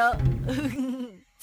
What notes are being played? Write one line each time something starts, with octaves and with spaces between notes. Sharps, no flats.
D3
C3
F3
A#2